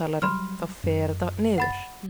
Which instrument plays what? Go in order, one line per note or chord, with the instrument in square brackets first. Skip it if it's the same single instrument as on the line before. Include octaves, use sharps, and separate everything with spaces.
[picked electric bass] F#3 G3 [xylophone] B5 C6 F6
[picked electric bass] F#2
[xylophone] F#5 B5 A6